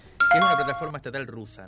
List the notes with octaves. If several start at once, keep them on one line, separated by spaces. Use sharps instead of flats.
F6
F5
C#6